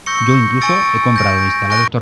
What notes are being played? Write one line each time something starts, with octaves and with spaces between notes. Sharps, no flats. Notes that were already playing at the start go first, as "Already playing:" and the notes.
C#6 E6 G6 A#6 C#7
G#5 C#6 E6 A6 D7
G6 A#6 D7
G#5 C#6 F#6 A#6 D7